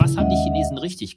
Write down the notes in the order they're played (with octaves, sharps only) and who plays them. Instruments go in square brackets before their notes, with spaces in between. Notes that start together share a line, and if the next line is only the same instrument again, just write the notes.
[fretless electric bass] A#2 C#3 [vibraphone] E4
[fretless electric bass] D#2 G#3 C#4 [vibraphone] D#5 E5 F#5